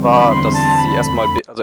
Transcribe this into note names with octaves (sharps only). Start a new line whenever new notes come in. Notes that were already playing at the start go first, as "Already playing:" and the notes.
Already playing: E2 D3 G3 C4
B5
C6
A5
B5
F2 D3 A3 C4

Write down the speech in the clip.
war, dass sie erstmal, also